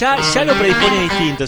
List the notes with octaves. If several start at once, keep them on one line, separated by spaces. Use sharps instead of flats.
D#3
G3
A#3
C4
G3